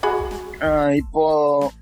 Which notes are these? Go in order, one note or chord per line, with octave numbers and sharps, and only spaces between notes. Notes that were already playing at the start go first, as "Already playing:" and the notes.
F#4 G#4 B5